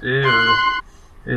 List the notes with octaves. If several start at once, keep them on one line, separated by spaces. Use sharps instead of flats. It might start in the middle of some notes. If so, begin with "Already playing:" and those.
C6 F#6